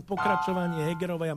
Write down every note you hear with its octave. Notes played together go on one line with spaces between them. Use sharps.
F#5 A5 C6 D#6 F6